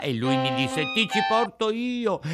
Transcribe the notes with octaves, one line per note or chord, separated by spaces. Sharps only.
C4 E5
D#6
G5 A5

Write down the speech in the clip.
E lui mi disse, ti ci porto io.